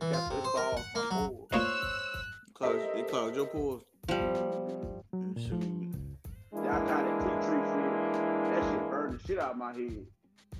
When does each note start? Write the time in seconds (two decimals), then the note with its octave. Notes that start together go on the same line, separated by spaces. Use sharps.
0.01 E3
0.13 F4
0.31 C3
0.44 C5
0.57 A#4
0.77 F#5
0.95 A#3
1.11 F#3
1.53 A#2 A#3 D#4 C5 C#5 E6 F#6
2.63 G4 A4 A#4 C5 D#5 E5
4.08 F3 G3
5.13 F#3
5.36 A#2
5.52 F3
5.94 C#2
6.53 E3 G#3 A#3 D4 E4